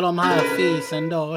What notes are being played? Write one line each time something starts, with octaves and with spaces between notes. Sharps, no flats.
C#4
A#4
B4